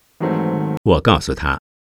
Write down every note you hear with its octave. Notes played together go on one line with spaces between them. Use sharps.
G#2 D#3 E3 F#3 A3 C4
D#3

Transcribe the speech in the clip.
我告诉他，